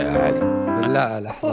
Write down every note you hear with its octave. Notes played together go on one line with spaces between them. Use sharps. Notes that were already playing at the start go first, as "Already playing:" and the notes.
Already playing: D2 D3
A1 C4
G2 C4
G3 E4